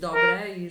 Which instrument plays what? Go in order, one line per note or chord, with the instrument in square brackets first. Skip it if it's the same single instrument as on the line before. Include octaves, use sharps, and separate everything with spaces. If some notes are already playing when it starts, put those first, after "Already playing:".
[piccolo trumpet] A#4